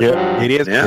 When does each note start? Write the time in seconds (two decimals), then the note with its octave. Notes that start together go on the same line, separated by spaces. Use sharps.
0.09 F3
0.13 G2
0.16 F#3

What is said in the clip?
Yeah. It is. Yeah.